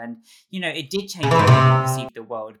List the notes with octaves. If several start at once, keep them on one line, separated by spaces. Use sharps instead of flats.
C#3
E3
G#2
C3